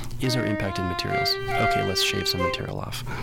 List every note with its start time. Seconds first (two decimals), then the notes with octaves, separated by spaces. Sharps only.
0.22 D#4
0.66 F4
1.08 G4 F5
1.48 G5
1.51 F5
2.38 C5